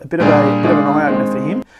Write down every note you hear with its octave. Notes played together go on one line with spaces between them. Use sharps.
A#2 G3 D4 G#4
D#3 G#3 D4 F4 G#4
D#3 G#3 C4